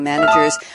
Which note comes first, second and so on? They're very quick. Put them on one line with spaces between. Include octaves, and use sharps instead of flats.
E5 F6 A5 D#6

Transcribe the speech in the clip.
managers